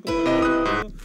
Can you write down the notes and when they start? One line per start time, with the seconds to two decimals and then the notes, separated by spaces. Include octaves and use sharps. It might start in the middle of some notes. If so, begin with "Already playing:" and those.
0.07 E4 B4
0.26 C3 D#5
0.42 D#6 F#6
0.65 G#2